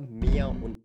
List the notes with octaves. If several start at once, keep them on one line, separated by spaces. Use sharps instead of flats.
B3
G#3
A#3